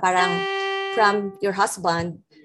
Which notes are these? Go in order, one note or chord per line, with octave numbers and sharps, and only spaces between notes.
G4